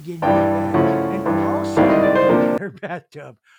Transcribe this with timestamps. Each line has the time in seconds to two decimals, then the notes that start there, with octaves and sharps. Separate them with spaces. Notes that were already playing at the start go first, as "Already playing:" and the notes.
0.22 G2 E3 G3 G5
0.74 C#3 F3 A3 C#4 E4 F#5
1.25 G2 E3 G3
1.77 G#2 D#3 G3 C4 E4 F5
1.90 D#5
2.03 D5
2.15 C5
2.29 C3 F3 A#3 D4